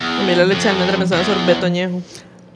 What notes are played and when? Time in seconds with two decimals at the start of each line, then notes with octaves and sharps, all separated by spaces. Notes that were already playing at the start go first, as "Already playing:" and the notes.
Already playing: E2
0.52 F2
1.12 E2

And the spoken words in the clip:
A mí la leche de almendra me sabe a sorbeto añejo.